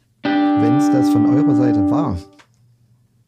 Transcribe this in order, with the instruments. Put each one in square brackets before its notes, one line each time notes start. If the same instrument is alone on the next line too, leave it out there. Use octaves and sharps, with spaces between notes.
[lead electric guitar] D4 G4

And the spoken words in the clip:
Wenn es das von eurer Seite war,